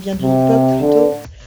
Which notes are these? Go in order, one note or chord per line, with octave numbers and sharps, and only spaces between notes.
C3
D3